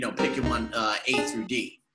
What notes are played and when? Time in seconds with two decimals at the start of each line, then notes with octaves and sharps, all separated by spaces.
0.19 G3 C4 A#4
0.43 C#2 D#4
1.13 D4 G#4